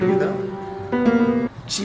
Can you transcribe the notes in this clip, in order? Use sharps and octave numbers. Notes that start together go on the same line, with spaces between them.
F#3
G3
B3
A#3
B3